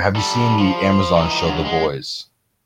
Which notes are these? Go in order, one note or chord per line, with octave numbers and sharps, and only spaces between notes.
G3 A4
F3
E3 D#4
G2 F#3
G#3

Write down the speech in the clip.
Have you seen the Amazon show The Boys?